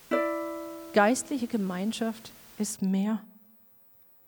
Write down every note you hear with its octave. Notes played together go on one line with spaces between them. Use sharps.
E4 D5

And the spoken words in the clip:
Geistliche Gemeinschaft ist mehr.